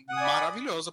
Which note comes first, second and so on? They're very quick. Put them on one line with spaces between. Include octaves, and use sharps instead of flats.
F#5 D#6 G#5 D5 B5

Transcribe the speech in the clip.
maravilhosa